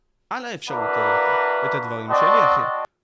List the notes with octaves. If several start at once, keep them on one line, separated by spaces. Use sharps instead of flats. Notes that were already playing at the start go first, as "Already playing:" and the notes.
A#3 D4 E4 F#4 B4
C4 F#4 D5 D#5 A5